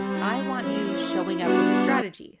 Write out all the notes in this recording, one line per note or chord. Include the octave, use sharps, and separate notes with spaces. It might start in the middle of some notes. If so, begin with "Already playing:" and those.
Already playing: G3 C4
D#4
F3 A#3 C#4 E4
G3 B3 D4 F#4